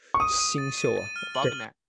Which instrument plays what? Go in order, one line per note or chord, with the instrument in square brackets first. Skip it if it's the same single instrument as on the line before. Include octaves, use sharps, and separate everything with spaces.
[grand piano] C#6
[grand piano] D#6 [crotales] D#7
[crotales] D#7
A6
D#7
A6
F6
F#7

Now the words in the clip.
新秀啊 e